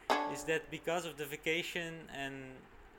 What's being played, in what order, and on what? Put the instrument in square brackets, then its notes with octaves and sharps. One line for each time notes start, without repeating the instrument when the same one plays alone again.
[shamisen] D3 C#4 D4